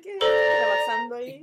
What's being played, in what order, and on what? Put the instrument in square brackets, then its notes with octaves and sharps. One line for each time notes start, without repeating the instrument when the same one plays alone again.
[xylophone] A4 C5 G7 [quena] D5 [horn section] A#5